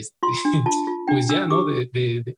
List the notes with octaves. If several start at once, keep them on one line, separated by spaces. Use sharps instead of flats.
F4 C6
D4
F4 A5
F4
D4 G5
D4 E6
G4 D6